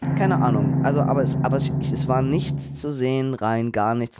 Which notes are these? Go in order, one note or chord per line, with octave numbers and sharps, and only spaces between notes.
D2 C#3 E3 C4